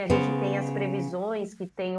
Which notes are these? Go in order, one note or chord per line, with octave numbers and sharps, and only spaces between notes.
C#3 B3 C5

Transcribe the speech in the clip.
a gente tem as previsões que tem,